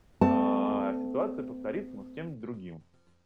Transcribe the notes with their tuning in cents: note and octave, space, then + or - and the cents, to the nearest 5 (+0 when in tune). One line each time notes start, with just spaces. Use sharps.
A3 +10 C4 -40 A5 +0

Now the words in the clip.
э, ситуация повторится, но с кем-нибудь другим.